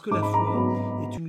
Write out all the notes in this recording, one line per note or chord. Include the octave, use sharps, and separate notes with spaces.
G#2 D6
B5
A#5
B5
F#3 B3